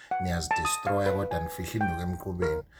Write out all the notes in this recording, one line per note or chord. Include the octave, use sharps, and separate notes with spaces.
F#5
A5
D#6
F5
B4
G#5
G5
A#4